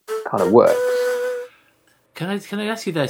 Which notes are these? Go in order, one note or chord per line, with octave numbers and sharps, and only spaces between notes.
A4
A#4
B4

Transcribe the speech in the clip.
kind of works. Can I can I ask you there?